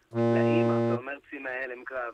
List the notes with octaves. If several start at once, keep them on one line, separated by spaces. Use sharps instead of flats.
A#2